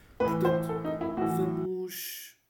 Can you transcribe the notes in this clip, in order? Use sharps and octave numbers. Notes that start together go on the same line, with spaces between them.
A2 E3 B4
C5
A4
D#4
E4
A2 E3 F#4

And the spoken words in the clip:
Portanto, vamos,